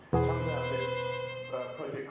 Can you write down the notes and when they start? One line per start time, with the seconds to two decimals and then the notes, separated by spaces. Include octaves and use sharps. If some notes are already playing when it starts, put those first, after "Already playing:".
0.13 E2 B2 B3 G#4 B4 C5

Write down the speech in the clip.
it comes out of this uh, project